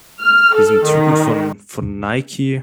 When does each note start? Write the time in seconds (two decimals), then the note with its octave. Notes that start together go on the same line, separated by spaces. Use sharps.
0.21 F6
0.55 A4
0.86 D#3